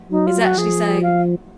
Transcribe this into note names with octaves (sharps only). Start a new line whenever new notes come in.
F#3 D#4
F4
F#4
F3 G#4
F5